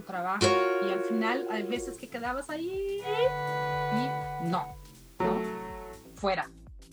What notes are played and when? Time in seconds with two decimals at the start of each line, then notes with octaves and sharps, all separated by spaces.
0.41 F4 F#4 A#4 C#5
3.03 D3 B4 F#5
5.20 F#3 A3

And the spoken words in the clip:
trabajo. Y al final hay veces que quedabas ahí y no, ¿no? Fuera.